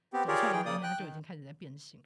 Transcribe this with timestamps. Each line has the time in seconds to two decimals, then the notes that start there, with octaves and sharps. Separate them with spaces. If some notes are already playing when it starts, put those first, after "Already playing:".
0.13 B3 C4 G4
0.28 F4 G4 G#4 A#4 C#5 D5
0.52 E3 G#4 G5
0.66 C#3 A#3 D5 D#6
0.83 G5 F#6
0.99 D#3